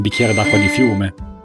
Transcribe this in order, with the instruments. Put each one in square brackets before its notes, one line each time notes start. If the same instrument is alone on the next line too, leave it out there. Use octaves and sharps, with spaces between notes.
[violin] C7
[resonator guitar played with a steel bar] D4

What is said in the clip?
bicchiere d'acqua di fiume.